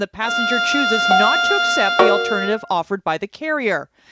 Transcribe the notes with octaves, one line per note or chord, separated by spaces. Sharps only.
F5
F#5
F#4 A#4 D5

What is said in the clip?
the passenger chooses not to accept the alternative offered by the carrier.